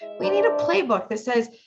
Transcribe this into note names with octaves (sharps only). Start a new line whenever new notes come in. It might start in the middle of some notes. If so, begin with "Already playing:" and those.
Already playing: G#3 E4 E5
D4 C5 D5